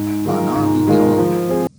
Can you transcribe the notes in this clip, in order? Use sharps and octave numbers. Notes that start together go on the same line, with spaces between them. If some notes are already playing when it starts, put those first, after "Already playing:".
Already playing: G#2
D#3 G#3 F4 A#4
G#2
D#3 G#3 F4 A#4
F3
C4 G#4